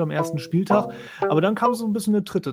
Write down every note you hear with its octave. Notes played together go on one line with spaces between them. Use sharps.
E3 E4
C#2 B2 A#3
G3 G4
B4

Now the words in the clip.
am ersten Spieltag. Aber dann kam so ein bisschen eine dritte.